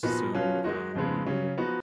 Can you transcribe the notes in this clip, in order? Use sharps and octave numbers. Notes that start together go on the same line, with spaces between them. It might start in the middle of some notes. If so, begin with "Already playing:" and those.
A#2 F3 B3 D#4 F#4
B2 F#3 C#4 F4
D#3 G#3 D#4 F#4
F2 C#3 F3 G#3 B3
C#3 F#3 C#4
F3 B3 D#4 F#4